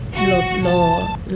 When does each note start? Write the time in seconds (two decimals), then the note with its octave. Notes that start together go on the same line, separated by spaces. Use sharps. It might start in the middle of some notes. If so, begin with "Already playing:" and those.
0.14 F#4
0.66 A5